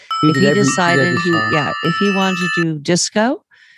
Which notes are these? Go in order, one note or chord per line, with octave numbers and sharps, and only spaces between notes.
E6
A#6
D6
A6
D6
D#6
D6
E6
E7
F#7
A6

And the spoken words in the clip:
if he every- decided he, yeah, if he wanted to do disco,